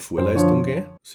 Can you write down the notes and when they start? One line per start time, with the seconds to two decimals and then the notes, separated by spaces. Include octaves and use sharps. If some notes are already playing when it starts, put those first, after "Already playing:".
0.18 F#2 C5
0.35 D3 F3 C#5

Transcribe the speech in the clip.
Vorleistung gehen. Das